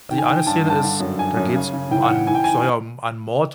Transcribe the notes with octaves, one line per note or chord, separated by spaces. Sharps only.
D#3 G5
G#5
D#3 G5
G2 A5
G2
A5
D3
F#2
D3 G#5
F#2
C#3
C#3
E3 G5
F#5
E3
E3 G#5
G5
G#5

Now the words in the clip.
Die eine Szene ist, da geht es um einen, ich sag ja, um einen Mord